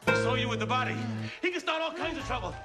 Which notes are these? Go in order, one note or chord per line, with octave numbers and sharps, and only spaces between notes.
A2 A#4 C5